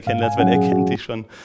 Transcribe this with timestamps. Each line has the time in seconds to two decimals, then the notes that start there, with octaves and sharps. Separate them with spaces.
0.07 G#2 F5
0.23 G#5
0.39 F#3 C#4 F#5
0.56 G#4
0.72 F#4